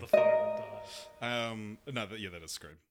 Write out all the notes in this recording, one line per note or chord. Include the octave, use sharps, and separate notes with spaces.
A#4 D#5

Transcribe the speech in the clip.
the phone and die. Um, no, that, yeah, that is Scream.